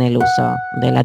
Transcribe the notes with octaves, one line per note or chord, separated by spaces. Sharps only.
F#5